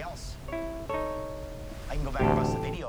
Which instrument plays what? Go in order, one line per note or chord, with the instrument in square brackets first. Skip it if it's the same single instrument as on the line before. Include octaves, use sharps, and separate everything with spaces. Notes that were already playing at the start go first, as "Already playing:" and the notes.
[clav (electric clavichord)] E4 C#5
[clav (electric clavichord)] D#4 A4 [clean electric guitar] C#5
[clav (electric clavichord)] A1 A2 C3 [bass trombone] D2 [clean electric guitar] G4 A4